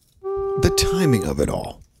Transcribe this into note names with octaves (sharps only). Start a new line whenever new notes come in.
G4